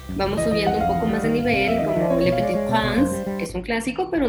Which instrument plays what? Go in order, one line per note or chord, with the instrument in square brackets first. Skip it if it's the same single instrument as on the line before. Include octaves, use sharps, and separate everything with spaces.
[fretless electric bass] F#2
F#1
[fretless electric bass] E3 [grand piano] D#5
[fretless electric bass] E3 [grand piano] D#5
[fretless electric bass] F2 [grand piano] F#5
[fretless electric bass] F2 [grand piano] F5
[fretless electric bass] E3
G3
D#3
G1
C3
[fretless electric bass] F2 [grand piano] E5
[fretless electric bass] D#3 [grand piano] D#5
[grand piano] E5
[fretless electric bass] D#3 [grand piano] D5
[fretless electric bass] C4 [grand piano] C#5
[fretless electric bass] B2 [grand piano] C#5
[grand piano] F5
[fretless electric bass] G#3 [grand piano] D5
[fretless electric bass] G#3 [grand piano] C#5
[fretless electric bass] B2
B2
[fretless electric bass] F#2 [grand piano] C5
[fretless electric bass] G3
G3